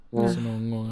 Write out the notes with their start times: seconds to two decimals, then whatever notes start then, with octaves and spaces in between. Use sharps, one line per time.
0.14 A#2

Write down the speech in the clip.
Alltså någon gång.